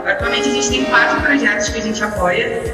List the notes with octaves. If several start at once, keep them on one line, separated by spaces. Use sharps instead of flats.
G#4
A3 D#4 G4